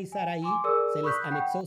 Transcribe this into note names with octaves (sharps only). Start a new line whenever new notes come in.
G#5
G#5 C6 D6
G#4 A#4 D5 E6
B5 C#6 D#6 F#6 G6 B6
F#5 G5 B5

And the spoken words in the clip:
y Sarai se les anexó